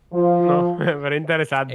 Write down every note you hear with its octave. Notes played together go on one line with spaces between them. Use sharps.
F3